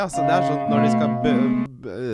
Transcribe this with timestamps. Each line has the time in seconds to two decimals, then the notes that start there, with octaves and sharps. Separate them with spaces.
0.13 C#3 D#5 F5
0.69 B2 A3
1.23 G#3 A3 B3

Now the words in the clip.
Altså, det er sånn når de skal bø, bø,